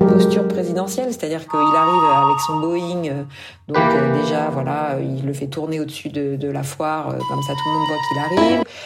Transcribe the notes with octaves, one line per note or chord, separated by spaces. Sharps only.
F#3 G#3 G4 A#4
A5 A#5 C#6 D#6
E3 A#3 G4 B4
B5
A#5
C4 E4 F4 B5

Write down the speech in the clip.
posture présidentielle, c'est-à-dire qu'il arrive avec son Boeing, euh, donc euh, déjà, voilà, il le fait tourner au-dessus de, de, la foire, comme ça tout le monde voit qu'il arrive.